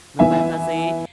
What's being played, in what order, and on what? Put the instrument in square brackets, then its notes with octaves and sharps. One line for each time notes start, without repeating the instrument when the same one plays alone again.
[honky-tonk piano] E3 B3 E5 G#5